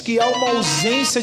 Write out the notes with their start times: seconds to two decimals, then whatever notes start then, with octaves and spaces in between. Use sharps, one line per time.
0.21 D5
0.34 B5
0.46 C4
0.64 D#4 E4
0.79 F5
0.90 D#5 A#5